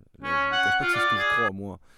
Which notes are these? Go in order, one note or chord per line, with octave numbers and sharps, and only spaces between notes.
C#4
F#5
F4
D5
G#4